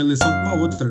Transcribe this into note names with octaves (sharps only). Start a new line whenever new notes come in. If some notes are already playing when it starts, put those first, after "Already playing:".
F#2 F5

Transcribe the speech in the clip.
eleição como a outra.